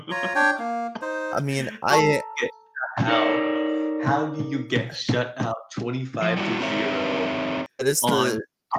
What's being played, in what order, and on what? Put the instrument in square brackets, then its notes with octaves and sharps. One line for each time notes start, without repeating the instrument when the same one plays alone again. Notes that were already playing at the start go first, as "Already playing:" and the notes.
[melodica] F4 C#5 A#5
D4 C#5 G5
A#3
D#4 C5
[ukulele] A4 A5 A#5
[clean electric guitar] D#4 A4 A#4 C#5 D5
[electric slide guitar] F3
G3 E4 F#4
C4 D#4 G4 A#4 C#5 E5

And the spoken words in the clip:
I mean, I how how do you get shut out 25 to 0 this on the,